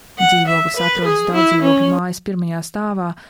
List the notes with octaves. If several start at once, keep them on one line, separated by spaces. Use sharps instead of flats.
F#5
E5
B4
G#4
E4
C#4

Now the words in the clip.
dzīvoklis atrodas daudz dzīvokļu mājas pirmajā stāvā,